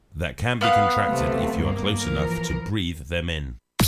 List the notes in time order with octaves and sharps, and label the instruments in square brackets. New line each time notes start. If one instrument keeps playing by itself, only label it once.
[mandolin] B3 F5 F#6
[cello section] C3 F#3 A3
G2 A#3
E3 F3 A#4